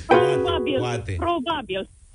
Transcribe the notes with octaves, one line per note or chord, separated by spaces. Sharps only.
F#4 G#4 B4 G5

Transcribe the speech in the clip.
Probabil. Poate, poate. Probabil.